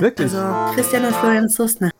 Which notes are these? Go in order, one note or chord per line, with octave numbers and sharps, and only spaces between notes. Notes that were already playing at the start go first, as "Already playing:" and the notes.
A2
F4 A4 E5
F3
F3
F3 F4 A4 D5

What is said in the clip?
Wirklich? Also Christian und Florian Sustner.